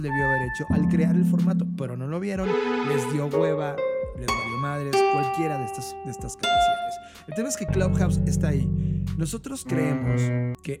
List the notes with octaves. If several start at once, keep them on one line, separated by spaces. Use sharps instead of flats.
A5
F3 G#3 B3
B3 G#4 A4 B4
G#4 A#4 C#5
C5
C#6
G4
F5
D#5
F#1 D#3 F#3 A4
C3
B2